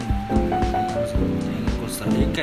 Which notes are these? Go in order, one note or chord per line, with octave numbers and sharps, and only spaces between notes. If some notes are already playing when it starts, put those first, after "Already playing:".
Already playing: G5
G#2 F3 A3 C4 G5
F#5
F#5
D5
F#2 D#3 G#3 B3
G#2 E3 A3 C4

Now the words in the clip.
en, en Costa Rica